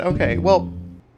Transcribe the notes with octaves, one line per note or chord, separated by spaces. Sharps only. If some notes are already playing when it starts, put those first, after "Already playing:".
D3
A2
G#2
G2
F2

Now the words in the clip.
Okay. Well,